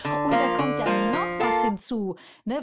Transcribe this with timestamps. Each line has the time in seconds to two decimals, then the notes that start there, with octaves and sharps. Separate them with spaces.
0.05 D3
0.31 F3 A#3 F4
0.59 D3
0.86 F3 A#3 F4
1.13 F3
1.40 A#3 F4 A4